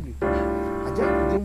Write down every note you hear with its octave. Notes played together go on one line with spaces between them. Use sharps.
A2 G3 D4 F4
A2 G3 D4 F4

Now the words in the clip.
beli ajak kijau